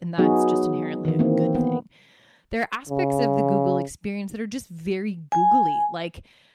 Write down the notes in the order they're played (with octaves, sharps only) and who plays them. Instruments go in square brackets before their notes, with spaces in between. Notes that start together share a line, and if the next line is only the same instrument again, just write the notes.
[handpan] F#3 B3 D#4 F#4 G#4
D#3 E3
A#3 C4
B3
[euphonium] C#3
[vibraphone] G#5